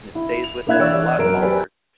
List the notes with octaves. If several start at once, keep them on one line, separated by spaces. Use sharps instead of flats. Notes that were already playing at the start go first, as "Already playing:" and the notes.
E4
F7
A#3 D4 E4 E5 F#6 G#6
E3 C#5 D5 E6
F#2 A#4 D7
G4 B4 C5 D5 G#5